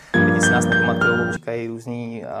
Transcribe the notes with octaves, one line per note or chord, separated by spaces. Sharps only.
G2 F3 A#3 G#6
G6
G6
F6